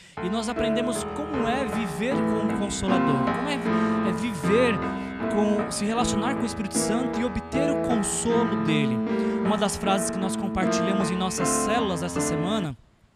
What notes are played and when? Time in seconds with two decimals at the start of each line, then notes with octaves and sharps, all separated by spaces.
0.17 D2
0.56 D3 A3 E4
0.95 E1
1.34 D2 D3
1.72 A#1
2.11 A2 E3
2.49 C2
2.88 A#2 G3 C4 F4
3.27 A#1
3.65 A2 F3
4.04 F1
4.43 F2 C3 F3
4.82 C2
5.20 A#2 A3 E4
5.59 A1
5.97 A2 E3
6.36 E2
6.75 E3 A#3 E4
7.13 E2
7.52 E3 A3 E4
7.90 A#1
8.30 A2 F3
8.68 A2
9.07 G3 A#3
9.45 A#1
9.84 A#2 A3 E4
10.22 A2
10.61 F3 A#3 E4
11.00 D2
11.38 D3 A3 C4 F4
11.77 F2
12.16 D3 A3 D4